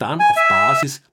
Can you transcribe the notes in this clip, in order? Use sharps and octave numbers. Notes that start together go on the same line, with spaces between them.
G#5
E5